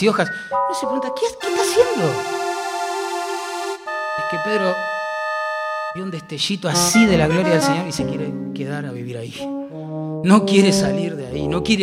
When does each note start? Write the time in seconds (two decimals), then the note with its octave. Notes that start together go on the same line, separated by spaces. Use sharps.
0.24 F#6 A#6
0.51 C#5 G5 B5 D#6
0.83 C5 C#5 A5 C#6
1.40 F4 G4 F5 A5
3.87 D#5 A5
6.72 F3
6.94 F5
7.05 D2
7.29 B4
7.42 D#4
7.61 C#4
7.99 C#3 G3 C4 C#4
9.37 C#4
9.71 D#3
10.37 G3
11.28 D2